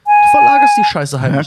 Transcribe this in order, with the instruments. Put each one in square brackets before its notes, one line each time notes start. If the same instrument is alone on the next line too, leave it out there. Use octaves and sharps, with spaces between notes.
[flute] G#5